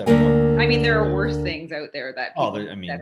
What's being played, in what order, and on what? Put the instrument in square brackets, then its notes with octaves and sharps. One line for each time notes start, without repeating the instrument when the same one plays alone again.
[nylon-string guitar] D2 D3 A#3 A#4 G#5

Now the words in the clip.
I don't know. I mean, there are like- worse things out there that Oh, there- I mean- that